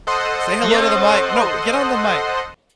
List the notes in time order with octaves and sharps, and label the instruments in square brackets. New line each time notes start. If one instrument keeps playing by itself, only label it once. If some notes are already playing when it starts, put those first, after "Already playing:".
[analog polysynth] A4 C5 D#5 F#5 C6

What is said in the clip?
say hello to the mic. No, get on the mic.